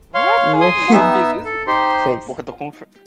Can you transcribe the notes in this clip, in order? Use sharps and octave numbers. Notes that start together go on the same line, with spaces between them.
C#5 F5 C6
G#5 C6 D#6
B3 D#4 E5
A4
D#4 G4 C5 C6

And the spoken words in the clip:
E Eu fiz isso? fez. Porra, tô com...